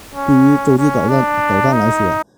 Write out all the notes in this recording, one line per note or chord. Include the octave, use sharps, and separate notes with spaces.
C#4
C#4
D4
D#4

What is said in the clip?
对于洲际导弹导弹来说，